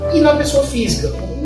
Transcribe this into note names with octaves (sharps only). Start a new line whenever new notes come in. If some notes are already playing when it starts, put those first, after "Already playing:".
Already playing: B2 G3 D5
B2 G3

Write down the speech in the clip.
E na pessoa física,